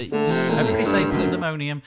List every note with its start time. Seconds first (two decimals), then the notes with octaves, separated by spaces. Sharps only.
0.12 D3 A3
0.30 C3
0.49 A#2 A3
0.68 A2
0.86 G2 D4
1.11 F#2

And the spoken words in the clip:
a e. Everybody say it's a- pandemonium.